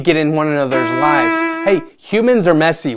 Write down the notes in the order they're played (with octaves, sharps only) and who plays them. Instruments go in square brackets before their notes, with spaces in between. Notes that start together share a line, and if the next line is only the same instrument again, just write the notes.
[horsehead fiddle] E4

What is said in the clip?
get in one another's life, hey, humans are messy.